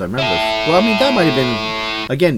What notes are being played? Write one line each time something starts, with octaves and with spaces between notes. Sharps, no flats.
E4 A4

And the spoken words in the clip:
I remember the. Well, I mean, that might have been again